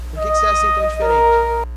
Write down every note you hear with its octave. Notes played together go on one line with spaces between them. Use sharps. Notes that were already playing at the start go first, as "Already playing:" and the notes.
D#5
A#4